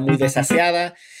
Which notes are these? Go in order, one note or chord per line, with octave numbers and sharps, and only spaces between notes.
D#3
C#3
C#3
G#3 B3